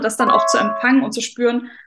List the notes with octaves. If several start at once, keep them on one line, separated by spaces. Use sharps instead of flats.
C6
C#5
E5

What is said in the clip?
das dann auch zu empfangen und zu spüren,